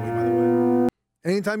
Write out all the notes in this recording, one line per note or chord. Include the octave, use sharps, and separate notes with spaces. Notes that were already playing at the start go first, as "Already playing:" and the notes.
Already playing: A#2
B3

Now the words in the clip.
way, by the way. Anytime